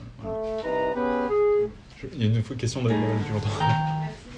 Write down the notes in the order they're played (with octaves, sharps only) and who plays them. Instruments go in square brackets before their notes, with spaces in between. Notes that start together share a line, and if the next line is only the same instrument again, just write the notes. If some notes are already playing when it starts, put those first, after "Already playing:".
[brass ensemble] A3
C2 D#4 B4 A#5
B3 C#4 G4 G#4 B4
G#4
[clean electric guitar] G3 A3 A#3 D#4 G#4
D3
D#3 G5 A#5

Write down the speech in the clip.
voilà. Il y a une question de l'avaler depuis longtemps. Merci.